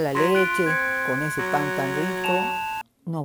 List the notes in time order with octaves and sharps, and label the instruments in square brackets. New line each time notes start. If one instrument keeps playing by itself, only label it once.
[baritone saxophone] F#3 [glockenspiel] C6 B6
[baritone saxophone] F4 [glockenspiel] F#6 D7
[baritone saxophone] C4 [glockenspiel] G#6 C#7
[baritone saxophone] F#3
[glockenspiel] A5 E7 F7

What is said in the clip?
la leche con ese pan tan rico, nos